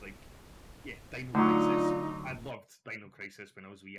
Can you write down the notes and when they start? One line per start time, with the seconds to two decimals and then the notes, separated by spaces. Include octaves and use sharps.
1.35 D3 F#3 A3 D4 D#4 F4